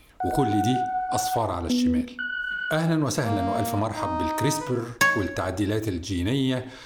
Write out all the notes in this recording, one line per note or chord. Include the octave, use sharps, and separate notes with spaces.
F#5
B3
F#6
A#3
D#4
B4
C#5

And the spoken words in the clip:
وكل دي أصفار على الشمال. أهلا وسهلا وألف مرحب بالكريسبر والتعديلات الجينية